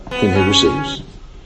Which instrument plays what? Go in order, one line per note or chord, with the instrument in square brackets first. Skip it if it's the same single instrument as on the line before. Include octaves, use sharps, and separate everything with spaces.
[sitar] B3
C#4